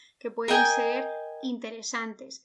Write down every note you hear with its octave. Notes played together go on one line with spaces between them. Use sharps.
A#4 D#5 G5 G#5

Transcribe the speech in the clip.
que pueden ser interesantes.